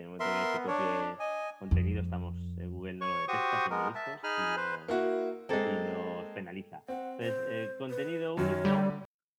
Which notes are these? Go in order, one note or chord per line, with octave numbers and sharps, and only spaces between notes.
B3 A#4 E5 C6
D4 C#5
D#5 G#5
F2
C#5 C#6
F#4 G4 C5 C#6 D#6
G#3 B3 A#4
E5 A5
D#4 G#4 G#5 B5 F6
B4 C5
A#3 E4 F#4
G#3 A#3 C4 A4
C4 F#5
C5
B4
F#2 D#3 F#3 C#5
D3 G3